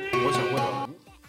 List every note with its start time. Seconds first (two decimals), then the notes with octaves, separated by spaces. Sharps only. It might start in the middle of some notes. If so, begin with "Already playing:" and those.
Already playing: G4
0.13 F#4
0.35 F#4
0.57 C#4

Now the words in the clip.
我想问啊，